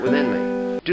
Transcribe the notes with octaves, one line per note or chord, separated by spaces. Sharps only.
G3 B3